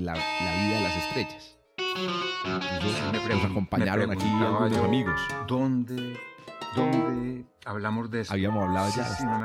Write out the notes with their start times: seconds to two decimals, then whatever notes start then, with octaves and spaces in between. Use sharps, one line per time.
0.14 D#4 A5
1.79 F#4
1.96 F#3
2.08 F3
2.21 F#4
2.45 F#2
2.61 C#4
2.81 F3
2.93 D2
3.14 F4
3.31 B2
4.20 D4 D#4 A4
4.33 B5
4.73 C#3 F#3 G#4 D5 G#5 A#5
5.06 B5 D6 F6 A6
5.29 C#3
5.97 B4
6.14 C5
6.47 E5
6.61 A#5
6.77 D#3
6.93 E4
8.47 D5 D#5 A5
8.60 C#5 D5
8.74 D5 D#5
8.94 A#4 F#5
9.09 A#4 F5 A5
9.25 D4 G4 A#4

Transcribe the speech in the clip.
la, la vida de las estrellas. Incluso nos acompañaron aquí algunos amigos. ¿Dónde donde hablamos de eso. Habíamos hablado sí, ya. de Sí, no me